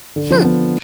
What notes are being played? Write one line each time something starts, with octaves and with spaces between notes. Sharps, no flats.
D3
F3
B3